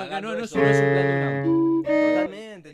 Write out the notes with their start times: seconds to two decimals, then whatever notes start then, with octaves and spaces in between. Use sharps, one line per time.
0.55 C#3 A4
1.44 E4
1.86 D#4 D5